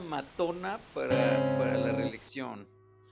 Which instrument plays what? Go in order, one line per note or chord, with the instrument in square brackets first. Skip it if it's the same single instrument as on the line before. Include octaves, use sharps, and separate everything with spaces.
[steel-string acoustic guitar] G#2 C#3 C4 C#4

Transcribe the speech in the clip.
matona para, para la reelección.